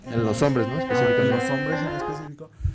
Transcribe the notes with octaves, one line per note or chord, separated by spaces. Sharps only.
C4
B3
C4
D4
F4
G#4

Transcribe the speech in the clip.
En, los hombres, ¿no? Específicamente. en los hombres en específico,